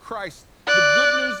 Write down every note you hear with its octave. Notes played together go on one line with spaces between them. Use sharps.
D5 F#6